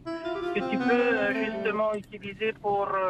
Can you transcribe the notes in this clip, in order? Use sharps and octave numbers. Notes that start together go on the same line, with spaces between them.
E4
F4
G4
F4
C4
B3
C4
C4
A3
G3